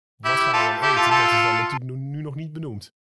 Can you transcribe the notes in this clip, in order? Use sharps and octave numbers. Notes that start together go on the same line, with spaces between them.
E4 G4
F4 A4
E4 G4
F4 A4
F4 A4